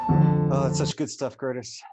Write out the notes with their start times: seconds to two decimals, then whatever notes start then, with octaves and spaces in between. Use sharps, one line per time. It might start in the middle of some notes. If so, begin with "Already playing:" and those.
Already playing: A5
0.09 F2 D3 F3